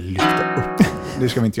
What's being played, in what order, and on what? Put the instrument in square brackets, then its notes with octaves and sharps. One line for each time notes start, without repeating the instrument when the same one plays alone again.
[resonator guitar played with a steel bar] E3 F#3 C#4 D#4 F#4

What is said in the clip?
lyfta upp, det ska vi inte